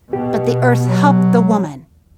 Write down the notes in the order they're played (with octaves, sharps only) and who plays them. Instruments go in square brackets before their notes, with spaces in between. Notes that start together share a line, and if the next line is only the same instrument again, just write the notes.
[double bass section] B2 [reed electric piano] G4
[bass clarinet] F#3